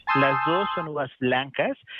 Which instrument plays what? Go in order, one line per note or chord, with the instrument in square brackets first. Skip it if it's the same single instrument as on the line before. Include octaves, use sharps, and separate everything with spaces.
[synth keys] G#5 A5 C6 D#6 E6 G6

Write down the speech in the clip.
Las dos son uvas blancas.